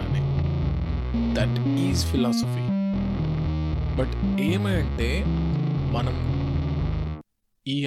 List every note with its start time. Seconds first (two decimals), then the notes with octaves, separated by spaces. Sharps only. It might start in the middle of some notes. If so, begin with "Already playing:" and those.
Already playing: E1
0.11 C#3
0.37 E2
0.62 B1
0.89 B1
1.14 A#3
1.40 B2
1.66 C#4
1.91 E2
2.17 A#3
2.43 B2
2.68 G3
2.93 E1
3.19 D#3
3.45 D#2
3.72 A#1
3.97 A#1
4.23 G3
4.48 G#2
4.74 C#2
5.00 C#2
5.25 E3
5.52 C#3
5.77 E1
6.02 E1
6.28 C#3
6.54 D#2
6.80 G#1